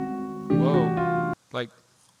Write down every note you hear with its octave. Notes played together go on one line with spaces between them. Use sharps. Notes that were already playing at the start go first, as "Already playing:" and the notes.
Already playing: D#3 G#3 C4 F#4
C3 E3 A3 D4 G4
F#4
F4